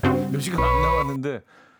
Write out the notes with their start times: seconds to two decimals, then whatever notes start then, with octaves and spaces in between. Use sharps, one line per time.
0.03 G2 C#3 C4 F#4
0.58 B1 B4 C#5